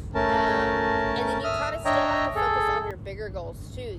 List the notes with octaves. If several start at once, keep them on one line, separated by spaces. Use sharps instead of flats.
A3 C#4 A#4 A5
E5 D#6 F6
D4 C#5 D#5 E5 G5 A#5
G#4 A4